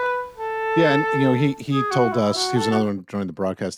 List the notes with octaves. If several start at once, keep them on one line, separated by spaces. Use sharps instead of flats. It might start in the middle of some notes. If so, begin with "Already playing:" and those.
Already playing: B4
A4
G#4
F#4
E4
F#4
A4
F#4